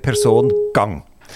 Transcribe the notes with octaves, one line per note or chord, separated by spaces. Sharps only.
G#4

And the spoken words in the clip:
Person, Gang?